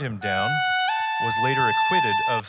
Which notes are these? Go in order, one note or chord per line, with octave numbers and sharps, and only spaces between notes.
F#5
A5